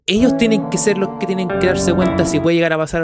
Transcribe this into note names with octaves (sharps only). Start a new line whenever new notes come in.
E3 C#4
D3 A#3
F#1 B1 G3
F2 E4